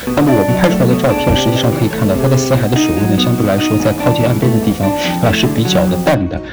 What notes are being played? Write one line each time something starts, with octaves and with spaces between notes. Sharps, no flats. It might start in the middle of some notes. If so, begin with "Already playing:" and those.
B2
D4
F#3
A3
B2
D4
C3
C3
E3
A3
C3
C3
B2
D#4
F#3
B3
B2
D#4
G#2
D4
E3
A3
G#2
D4
F2
A3
D3
F#3
F2